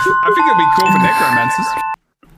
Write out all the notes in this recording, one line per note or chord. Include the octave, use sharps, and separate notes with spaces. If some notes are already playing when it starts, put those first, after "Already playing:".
Already playing: C6 F#6
A5
E7
A6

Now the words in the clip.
I think it'd be cool for necromancers.